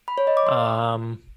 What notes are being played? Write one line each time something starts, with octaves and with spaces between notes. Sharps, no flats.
B5
C#5
D#5
D6
C6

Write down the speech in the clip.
Um,